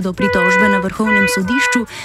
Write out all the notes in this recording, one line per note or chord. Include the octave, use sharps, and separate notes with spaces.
B4
B4
B4